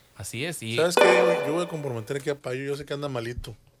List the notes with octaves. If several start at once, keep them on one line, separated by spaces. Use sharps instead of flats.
B4 D5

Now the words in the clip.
Así es. Y ¿Sabes qué? Yo, yo voy a comprometer aquí a Payo, yo sé que anda malito,